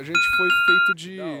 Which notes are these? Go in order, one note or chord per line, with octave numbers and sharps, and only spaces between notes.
F6 D#7
F6
F6 F7
F6